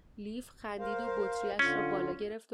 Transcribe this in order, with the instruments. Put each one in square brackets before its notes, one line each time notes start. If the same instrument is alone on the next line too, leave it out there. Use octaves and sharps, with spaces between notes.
[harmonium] A#4 C5 F5
[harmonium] D3 F4 [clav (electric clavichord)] C#4